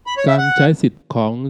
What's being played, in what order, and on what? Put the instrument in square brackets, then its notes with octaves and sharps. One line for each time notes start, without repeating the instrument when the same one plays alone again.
[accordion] B5
C#5
E5
F#5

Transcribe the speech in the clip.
การใช้สิทธิ์ของ